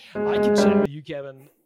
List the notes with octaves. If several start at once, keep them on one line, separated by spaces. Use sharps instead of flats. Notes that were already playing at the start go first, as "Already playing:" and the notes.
G#3
G#3
G3